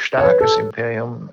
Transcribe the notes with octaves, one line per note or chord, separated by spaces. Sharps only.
C#5
B4
A4